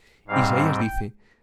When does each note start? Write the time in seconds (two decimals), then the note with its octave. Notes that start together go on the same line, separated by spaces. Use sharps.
0.28 G#2 G3 C4 F5
0.66 G5